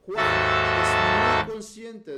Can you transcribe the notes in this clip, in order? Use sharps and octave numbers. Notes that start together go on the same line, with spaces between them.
D#2 G#2 F#4 A4 E5 A5